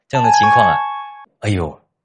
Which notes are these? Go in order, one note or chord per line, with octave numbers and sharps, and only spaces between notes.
A5
G#5
G#6
C#6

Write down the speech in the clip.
这样的情况啊，哎呦，